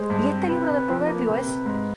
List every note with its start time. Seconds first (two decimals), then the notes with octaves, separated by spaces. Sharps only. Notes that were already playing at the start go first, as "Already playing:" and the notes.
Already playing: G#3 C5
0.10 G2
0.30 C4
0.49 C3 B4
0.68 C3
0.88 F3
1.07 A#3 B4
1.27 C3
1.45 C3
1.65 G#2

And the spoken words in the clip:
Y este libro de Proverbios es